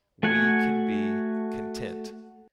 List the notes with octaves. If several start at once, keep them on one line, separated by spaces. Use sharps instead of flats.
A3 F#4 F#5 G#5